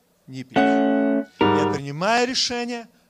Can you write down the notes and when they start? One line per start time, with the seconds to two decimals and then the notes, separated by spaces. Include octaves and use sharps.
0.56 A3 C#4 F#5 F#6
1.41 G#2 G3 A#4